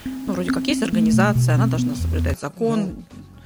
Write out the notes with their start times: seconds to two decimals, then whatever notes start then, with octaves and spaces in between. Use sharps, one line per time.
0.06 C4
0.27 C4
0.49 C4
0.70 C4
0.93 A3
1.13 B2
1.35 B2
1.57 C4
1.78 B3
2.00 E2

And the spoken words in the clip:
Ну, вроде как есть организация, она должна соблюдать закон,